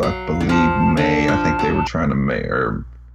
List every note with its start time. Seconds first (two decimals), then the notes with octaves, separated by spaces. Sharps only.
0.03 F#3 F5
0.41 D3
0.49 F3 A5
0.96 D3 A5
1.28 F3
1.59 F#3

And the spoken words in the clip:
I believe May. I think they were trying to make, or